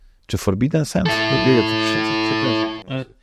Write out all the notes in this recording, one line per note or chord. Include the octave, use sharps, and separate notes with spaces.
E4 A4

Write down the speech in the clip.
czy Forbidden Sands? No, ja coś przekręcam. E,